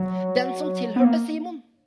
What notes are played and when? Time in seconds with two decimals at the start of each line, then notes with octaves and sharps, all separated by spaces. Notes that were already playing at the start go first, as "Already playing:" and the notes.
Already playing: F#3
0.96 B3
1.05 A#3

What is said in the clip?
den som tilhørte Simon,